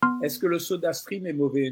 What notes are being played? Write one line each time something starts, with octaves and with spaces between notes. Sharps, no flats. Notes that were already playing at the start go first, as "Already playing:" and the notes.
B3 C6 F6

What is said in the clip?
Est-ce que le soda stream est mauvais?